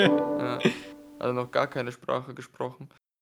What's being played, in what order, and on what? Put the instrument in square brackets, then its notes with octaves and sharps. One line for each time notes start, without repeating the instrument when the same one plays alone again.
[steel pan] D4 B4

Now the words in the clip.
Ja, also noch gar keine Sprache gesprochen.